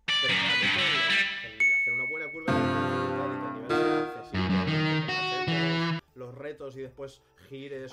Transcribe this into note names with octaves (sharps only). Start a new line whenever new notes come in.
D5
F#2
B4
G2
D3
E4
G3
C#7
G2 C3 F3
D#3 F4 F#5
F#2
F#2
D#3
F#4
E3